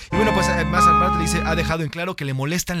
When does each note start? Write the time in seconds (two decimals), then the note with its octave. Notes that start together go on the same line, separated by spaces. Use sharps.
0.12 C#2 A#2 C5 A5
0.76 G#4 G#5 D#6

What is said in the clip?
Y bueno, pues eh, más aparte le dice, ha dejado en claro que le molestan